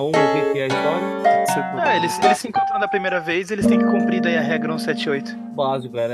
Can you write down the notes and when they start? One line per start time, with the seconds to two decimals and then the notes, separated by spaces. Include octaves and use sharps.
0.14 C#4 G#4 A4 D#5
0.70 G3 A3 C#4 B4
1.24 D#5 F5
1.48 F#3
1.86 A5
2.22 A#3 F#4 D#5
2.56 G5
3.62 G#3 A#3 D5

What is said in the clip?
1, o que, que é a história? Você- É, eles, eles se encontram da primeira vez eles têm que cumprir daí a regra 178. Básico, ela